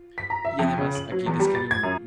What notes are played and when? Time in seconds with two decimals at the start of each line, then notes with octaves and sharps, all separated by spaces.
0.18 B6
0.30 A#5
0.45 E5
0.59 F2
0.78 C#3
0.95 F#7
1.12 F#3
1.26 E2
1.40 G3
1.55 A6
1.71 G#6
1.83 F#2